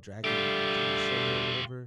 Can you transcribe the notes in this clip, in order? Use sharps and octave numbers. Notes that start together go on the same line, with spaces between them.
D3 G3 A3 F4 G4